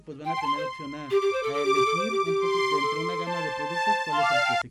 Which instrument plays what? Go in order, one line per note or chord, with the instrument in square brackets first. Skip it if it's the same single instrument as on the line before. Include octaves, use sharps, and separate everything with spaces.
[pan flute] G5 [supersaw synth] C6
[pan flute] G5
A5
C6
C5
[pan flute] G4 [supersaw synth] D6
[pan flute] G4
C5
A4
[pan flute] A4 [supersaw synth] D6
[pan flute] G4
G4
A4
C5
G4
G4
[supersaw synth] C6
[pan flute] A4
[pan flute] C5 [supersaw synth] A5
[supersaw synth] A5
[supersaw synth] F5 [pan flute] C6
[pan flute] D6
D5
G5